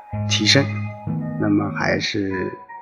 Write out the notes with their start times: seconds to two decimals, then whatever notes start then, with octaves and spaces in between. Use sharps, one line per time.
0.13 G#2
1.07 D#3 E3 A3 B3